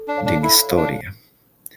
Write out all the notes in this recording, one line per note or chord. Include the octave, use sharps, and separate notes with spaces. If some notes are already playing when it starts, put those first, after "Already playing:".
Already playing: A4
D4
C#5 F5
D4
E4 A4
C#5 F5
D4